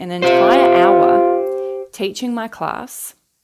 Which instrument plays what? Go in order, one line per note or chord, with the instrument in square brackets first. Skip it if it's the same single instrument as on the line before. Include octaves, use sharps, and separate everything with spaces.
[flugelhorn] F4 [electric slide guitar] G4 C5